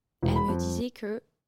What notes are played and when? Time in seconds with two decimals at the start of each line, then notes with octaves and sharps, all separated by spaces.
0.23 E1
0.36 B5
0.48 F2